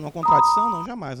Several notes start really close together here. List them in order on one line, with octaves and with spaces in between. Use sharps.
D#6 A#5 B5